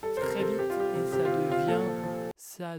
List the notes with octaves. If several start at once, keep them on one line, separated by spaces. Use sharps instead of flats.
G3 A4
C5
C3 A#4
C3 A4
C3 G4
F4
G3 G4
C3
C3 G4
F4
C3
C3 F4
A#2 A4
F3
F3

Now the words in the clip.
très vite et ça devient, ça